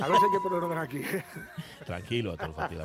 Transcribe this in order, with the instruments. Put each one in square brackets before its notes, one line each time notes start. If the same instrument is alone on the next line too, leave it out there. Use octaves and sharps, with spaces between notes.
[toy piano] F#4 B5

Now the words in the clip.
A ver si hay que poner orden aquí. Tranquilo, Morales, tranquilo.